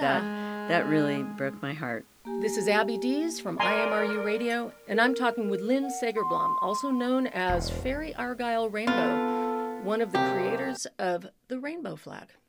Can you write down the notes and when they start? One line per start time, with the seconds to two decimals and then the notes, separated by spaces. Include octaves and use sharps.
0.14 G#3
2.25 A#3 G4 G#5
3.60 A#4 D5 G#5 A#5 C6
4.92 A#4
5.83 F#5
6.16 C6
7.49 E1
8.87 B3 F4 A4
10.15 C3 F#3 G#3 A#3 G4